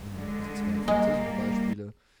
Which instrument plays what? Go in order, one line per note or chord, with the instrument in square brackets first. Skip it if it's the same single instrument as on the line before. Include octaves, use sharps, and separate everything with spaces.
[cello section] D3 G#3
[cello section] G3 A#3 [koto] G#3